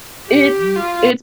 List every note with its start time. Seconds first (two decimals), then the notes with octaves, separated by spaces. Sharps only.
0.28 G4
0.76 F4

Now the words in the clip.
It's it's